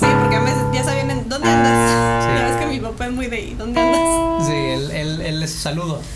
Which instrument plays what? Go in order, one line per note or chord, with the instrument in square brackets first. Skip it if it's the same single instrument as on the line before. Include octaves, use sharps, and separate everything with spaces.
[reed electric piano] G#2 C#3 B4 A5 F6
[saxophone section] A#2
[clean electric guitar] E4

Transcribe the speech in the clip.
sí, porque ya, me- ya sabían en dónde andas. Sí. Ya ves que mi papá es muy de ¿y dónde andas? Sí, él, él, él es su saludo.